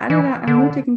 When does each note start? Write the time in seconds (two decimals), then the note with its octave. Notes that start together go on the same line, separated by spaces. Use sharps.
0.10 E3
0.47 D3